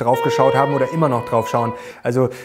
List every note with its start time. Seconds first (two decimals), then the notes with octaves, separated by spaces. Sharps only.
0.13 A#4
0.70 B4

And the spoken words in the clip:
drauf geschaut haben oder immer noch drauf schauen. Also